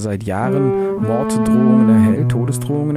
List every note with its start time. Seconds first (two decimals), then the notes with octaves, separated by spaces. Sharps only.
0.41 G3
1.01 A3
2.16 B2